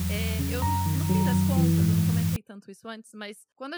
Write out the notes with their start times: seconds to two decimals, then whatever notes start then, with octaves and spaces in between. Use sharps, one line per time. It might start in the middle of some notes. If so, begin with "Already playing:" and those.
Already playing: E2 F#3
0.15 E2
0.39 C#3
0.62 F#2 A#5
0.86 D#3
1.09 F#3
1.32 F#2
1.56 E3
1.80 G#2
2.04 G#2